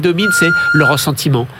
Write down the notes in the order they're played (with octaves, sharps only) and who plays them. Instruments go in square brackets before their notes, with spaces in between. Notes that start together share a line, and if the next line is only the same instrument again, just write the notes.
[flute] F6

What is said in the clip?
domine, c'est le ressentiment,